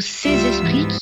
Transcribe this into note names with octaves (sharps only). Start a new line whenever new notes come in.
C#2 G3 F4 E5 E6
G#2 E3 F3 B3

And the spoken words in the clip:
ces esprits